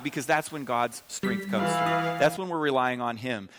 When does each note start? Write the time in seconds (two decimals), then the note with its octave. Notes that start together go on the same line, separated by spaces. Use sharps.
1.23 G3 B6
1.55 E3 F5
1.86 D#6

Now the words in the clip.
Because that's when God's strength comes through. That's when we're relying on Him.